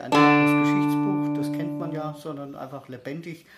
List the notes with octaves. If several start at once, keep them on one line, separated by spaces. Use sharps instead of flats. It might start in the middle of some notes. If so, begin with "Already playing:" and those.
D3 D4